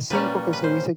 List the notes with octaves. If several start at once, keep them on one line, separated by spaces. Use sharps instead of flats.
A#2 G3 A#3 C#4 B4
B4
C5